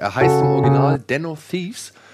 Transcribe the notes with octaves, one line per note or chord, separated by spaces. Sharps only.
C#3 F#4 A4
C#3
C#3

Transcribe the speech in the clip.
Er heißt im Original Den of Thieves